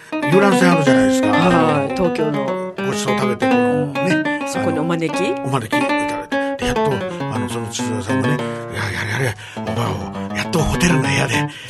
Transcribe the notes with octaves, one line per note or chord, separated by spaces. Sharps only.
D#4
D4
C#4
C4
B3
C4
C#4
C4
D#4
D4
C#4
C4
B3
C4
C#4
C4
B3
A3
G#3
F#3
G3
G#3
G#3
G#3
C4
B3
C#4
D#4
D4
C#4
C4
D4
C#4
D4
C#4
D4
C#4
B3
A3
G3
F#3
F3
C#3
B2
A#2
B2
C3
B2
A#2
A2
A2
A#2
F#2
G#2
G2
G2
G#2
A2
G#2
B2
C3
C#3
D3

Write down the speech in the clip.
遊覧船あるじゃないですか。はい、東京の。ごちそう食べて、このね、うん、そこにお招き？お招きいただいて。で、やっと、あの、その千鶴さんがね、いや、やれやれ、おばあを、やっとホテルの部屋で、